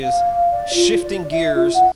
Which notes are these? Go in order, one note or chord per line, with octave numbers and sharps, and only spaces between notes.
F5
D5
F4
D5
E5
F4
F#5